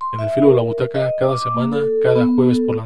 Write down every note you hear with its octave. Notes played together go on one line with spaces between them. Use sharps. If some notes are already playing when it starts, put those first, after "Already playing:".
C6
E5
A#4
D#5
D6
A#3
A4
B3
A4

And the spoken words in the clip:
en el filo de la butaca cada semana, cada jueves por la